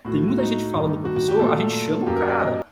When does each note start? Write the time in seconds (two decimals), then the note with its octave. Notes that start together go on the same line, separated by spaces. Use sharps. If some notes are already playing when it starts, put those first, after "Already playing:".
0.05 A2 A3 F#4
0.28 F#4
0.38 D#4
0.72 G2 D#3 A3
1.05 F#4
1.16 F#4
1.28 G4
1.39 A#2 F#3 A3 A4
2.06 F#2 F#3 A#3 G4
2.17 A#4
2.28 D5
2.39 D#5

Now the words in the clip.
Tem muita gente falando do professor, a gente chama o cara.